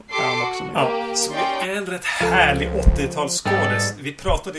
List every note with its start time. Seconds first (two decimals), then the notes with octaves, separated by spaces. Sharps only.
0.11 G4 A4 C6 D6 C7
0.42 F#4
0.76 A#3 G4
1.32 C#4 D#4 G4 D5 G5 C6
2.21 C#2 F3 F4 A4
3.45 G#2 G3 G#3 B3 G4 A4